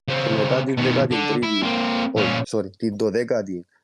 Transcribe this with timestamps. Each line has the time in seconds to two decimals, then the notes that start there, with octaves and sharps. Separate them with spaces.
0.08 C#3 C4
0.77 B2 D#3
1.11 D3
1.43 E4
1.63 A#3 C4
2.17 A#2 C#4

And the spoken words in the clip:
και μετά την 13η, όχι, sorry, την 12η,